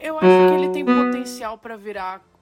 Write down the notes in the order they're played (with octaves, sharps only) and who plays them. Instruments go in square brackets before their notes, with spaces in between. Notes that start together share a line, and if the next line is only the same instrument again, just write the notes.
[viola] F#3
B3